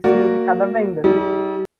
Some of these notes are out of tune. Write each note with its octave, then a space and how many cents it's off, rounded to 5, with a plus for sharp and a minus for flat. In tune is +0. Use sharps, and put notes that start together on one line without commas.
A#3 -10 F#4 +0 D5 +0
G3 -30 D#4 +45 G#4 +0